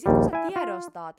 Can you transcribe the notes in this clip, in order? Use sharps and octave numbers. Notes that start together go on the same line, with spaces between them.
A#1 D#2 G3
E4 G#5
F4